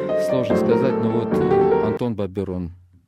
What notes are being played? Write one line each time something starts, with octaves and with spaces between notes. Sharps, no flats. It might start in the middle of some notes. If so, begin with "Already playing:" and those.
Already playing: G1 G2 D3 F#3 C5
D#5
D5
A#1 A2 F#3 C5
A#4
A4
A4
D#2 D3 F#3
F#4
G4
A4
A#4